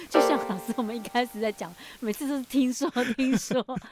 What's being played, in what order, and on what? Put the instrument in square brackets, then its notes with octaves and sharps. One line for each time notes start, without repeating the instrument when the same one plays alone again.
[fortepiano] A#3 G4 A4 C5 D5